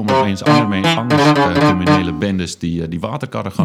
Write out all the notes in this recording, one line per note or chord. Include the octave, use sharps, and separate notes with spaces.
C3
D3
E3
D3
C#3
D3
C#3
C#3
D3
D3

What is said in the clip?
Omdat mensen anders, anders criminele bendes die, die waterkarren gaan.